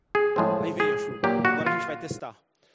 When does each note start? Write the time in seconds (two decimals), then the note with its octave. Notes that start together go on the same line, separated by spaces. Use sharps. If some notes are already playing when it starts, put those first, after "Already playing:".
0.15 G#4
0.36 A2 F3 G#3 C4
0.80 G#4
1.24 A#2 F#3 A#3 G4
1.45 F#4
1.66 F4